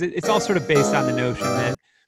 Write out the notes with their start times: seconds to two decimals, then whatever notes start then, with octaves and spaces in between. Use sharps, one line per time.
0.23 D3 F#3 A#3 C#4 A#4
0.36 F5
0.75 G#3 B3 C#4 F4 G#4 A4
0.96 D#4
1.40 G2 D5 E5 F5 G5
1.54 C3 C#4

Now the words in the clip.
it, it's all sort of based on the notion that